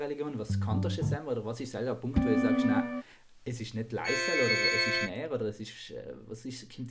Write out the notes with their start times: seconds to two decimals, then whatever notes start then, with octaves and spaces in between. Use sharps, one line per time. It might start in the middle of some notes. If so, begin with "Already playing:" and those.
0.49 G2
0.71 G2 F#3 D4
1.01 A#1 G#2 D3
2.16 B3 C4 D5
4.06 F4 C5 E5 C#7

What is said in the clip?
Religion, was kann das sein oder was ist selber ein Punkt, wo du sagst, nein, es ist nicht leise oder es ist mehr oder es ist, äh, was ist, kommt